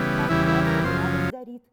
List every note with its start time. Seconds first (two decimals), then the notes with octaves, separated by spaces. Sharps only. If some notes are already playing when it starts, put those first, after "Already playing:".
Already playing: C#3 E3 G3 B3
0.29 E2 C#3 E3 G3 E4
0.48 E4
0.67 A#4
0.84 F#2 C#3 F3 C5